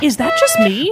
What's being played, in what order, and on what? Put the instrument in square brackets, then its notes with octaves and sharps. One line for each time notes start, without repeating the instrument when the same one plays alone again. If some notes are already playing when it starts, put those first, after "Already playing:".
[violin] E5